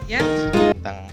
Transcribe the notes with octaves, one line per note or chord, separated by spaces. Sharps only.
D#3 A#4
G#3 D#4 F4